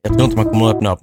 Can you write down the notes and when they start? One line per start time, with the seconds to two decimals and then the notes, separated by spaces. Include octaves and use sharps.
0.09 A2 E4
0.37 E4
0.46 D#4
0.54 E4
0.64 F#4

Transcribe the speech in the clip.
Jag tror inte man kommer att öppna upp.